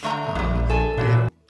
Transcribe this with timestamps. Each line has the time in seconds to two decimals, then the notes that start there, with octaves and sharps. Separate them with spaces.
0.03 D3 A3 A#5
0.35 A#1 E3 G3
0.70 A4 G#5
0.97 A#2 E3 F#3